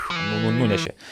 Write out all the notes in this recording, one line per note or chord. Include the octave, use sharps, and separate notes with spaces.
F3
E3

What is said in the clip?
nu, nu, nunešė.